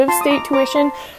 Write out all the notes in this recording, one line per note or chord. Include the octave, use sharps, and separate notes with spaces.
F4 A5 C6
D#6
A#5 D6
C5 A#5 D6
A#5
A5 C6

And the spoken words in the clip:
of state tuition